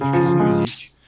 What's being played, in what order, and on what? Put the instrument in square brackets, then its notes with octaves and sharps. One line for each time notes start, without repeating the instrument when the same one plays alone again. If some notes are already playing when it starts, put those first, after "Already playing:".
[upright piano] C#3
F3
F3
G#3